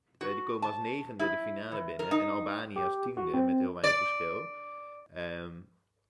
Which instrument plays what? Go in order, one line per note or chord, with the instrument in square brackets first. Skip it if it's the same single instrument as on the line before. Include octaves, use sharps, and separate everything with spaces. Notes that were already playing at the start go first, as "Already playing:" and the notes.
[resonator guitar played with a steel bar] F#4
A5
E4
E3
A#4
D#4
[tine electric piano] G4
F#4
C4
[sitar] D5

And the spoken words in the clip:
eh, die komen als negende de finale binnen. En Albanië als tiende, met heel weinig verschil. Ehm,